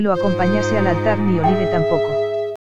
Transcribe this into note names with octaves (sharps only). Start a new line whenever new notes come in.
G#2 F4 C5
G#4 E5 G5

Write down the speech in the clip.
lo acompañase al altar ni Olive tampoco.